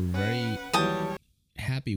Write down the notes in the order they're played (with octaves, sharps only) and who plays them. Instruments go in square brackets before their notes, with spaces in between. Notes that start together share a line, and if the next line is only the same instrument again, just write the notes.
[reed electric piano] C#4 [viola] B4 F#5
[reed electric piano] D#2 E3 F#3 [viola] G3 C#5 [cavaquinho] G5 A5 D#6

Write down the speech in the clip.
very happy